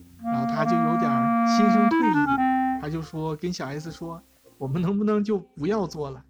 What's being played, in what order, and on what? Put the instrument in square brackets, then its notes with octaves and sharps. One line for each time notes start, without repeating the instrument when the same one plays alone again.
[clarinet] A#3
A3
A#3
E4
D#4
D4
C#4
C4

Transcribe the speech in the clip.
然后他就有点心生退意，他就说跟小 S 说，我们能不能就不要做了？